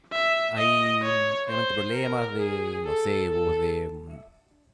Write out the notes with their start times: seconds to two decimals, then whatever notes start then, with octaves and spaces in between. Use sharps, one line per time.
0.12 E5
0.58 D#5
1.03 C#5
1.48 C5
1.94 A#4
2.39 G#4
2.85 A4
3.30 A4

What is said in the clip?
hay obviamente problemas de, no sé, pues, de